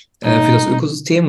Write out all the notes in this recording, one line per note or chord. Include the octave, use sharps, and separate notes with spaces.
D#4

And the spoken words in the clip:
äh, für das Ökosystem?